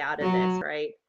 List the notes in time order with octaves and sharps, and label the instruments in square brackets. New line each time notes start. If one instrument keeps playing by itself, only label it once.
[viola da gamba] F#3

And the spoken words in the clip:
out of this, right?